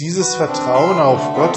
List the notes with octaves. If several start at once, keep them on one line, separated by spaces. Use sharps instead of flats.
F#4 B4
C4 D4
E3 F#3 B5 C6 E6 F6
D3 A3
B3 C4 D#4 F4 A4 E5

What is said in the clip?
dieses Vertrauen auf Gott